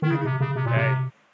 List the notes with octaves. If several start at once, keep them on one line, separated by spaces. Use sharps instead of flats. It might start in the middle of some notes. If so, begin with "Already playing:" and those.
D#3
C#3
C3
C#3
C3
A#2
C3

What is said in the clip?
ஏய்.